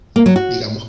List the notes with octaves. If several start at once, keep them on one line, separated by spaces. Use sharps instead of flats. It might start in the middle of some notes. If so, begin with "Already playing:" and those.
A#3
F#3
F#4